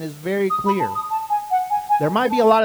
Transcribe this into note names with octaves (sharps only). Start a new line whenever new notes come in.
D#6
B5
A5
D#6
A5
G#5
F#5
G#5
G#5
A5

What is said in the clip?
is very clear. There might be a lot